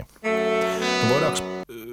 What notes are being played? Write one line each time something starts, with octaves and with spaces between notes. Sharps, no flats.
F#2 F#3 A3
B3